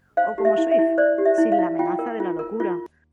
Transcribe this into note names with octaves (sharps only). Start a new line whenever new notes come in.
C5 F5
G4
E5
E4
E5
E4
C5 D5
G4
E5
E4
F5
E4
F4 G5
A#4
F4
A#4
F4